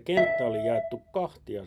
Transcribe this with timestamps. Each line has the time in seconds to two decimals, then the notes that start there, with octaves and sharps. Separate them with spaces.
0.17 E5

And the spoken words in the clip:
kenttä oli jaettu kahtia